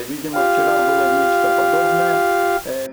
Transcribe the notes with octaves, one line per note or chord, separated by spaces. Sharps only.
F4 G4 F5